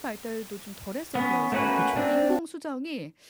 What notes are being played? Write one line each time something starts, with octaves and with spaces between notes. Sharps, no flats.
B3 C#4
A3 A#3 C#4 F#4 B4
C4 D4